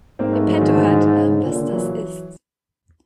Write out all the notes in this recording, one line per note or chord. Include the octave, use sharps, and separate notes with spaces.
G#2 A#3 C4
A3 B3
F#3 G#3
D#3 F3
D3 E3
D3 E3
C#3
D3
A#2 D3
D3
E3 F#3